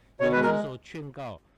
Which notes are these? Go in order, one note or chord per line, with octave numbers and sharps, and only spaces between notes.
B2 C#5
B4
G#3
A#4